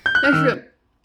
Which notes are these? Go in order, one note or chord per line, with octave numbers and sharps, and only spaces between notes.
G6
F#6
F6
D#3 E6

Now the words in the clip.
但是，